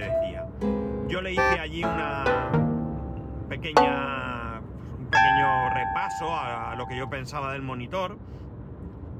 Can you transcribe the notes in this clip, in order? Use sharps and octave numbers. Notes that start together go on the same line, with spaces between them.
B2 F3 E5
G#3 A#3 C4 B4
D#4 G4 C5 G5 A5
A2 C#4 E4
C4 D4 G4 B4
D#3 A#3
B3 C#4 A5
G5 A5 G#6